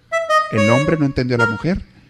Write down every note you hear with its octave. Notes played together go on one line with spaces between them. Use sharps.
E5
D#5
C#5
A#4